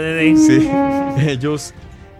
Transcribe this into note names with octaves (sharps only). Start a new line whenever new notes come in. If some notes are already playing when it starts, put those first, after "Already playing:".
D#4
C#4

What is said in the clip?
de D. Sí, ellos